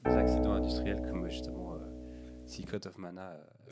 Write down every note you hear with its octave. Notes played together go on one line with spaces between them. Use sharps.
B1 A4 G5